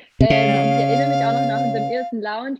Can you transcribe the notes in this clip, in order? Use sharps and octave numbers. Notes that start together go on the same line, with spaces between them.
C3
C#3 F5